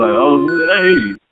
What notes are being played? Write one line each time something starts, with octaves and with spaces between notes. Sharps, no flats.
F4
F#6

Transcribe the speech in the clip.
Like, oh, hey,